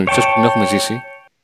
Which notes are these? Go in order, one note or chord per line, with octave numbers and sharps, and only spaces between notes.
C#5 G5 A5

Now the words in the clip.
Λουτσέσκου τον έχουμε ζήσει,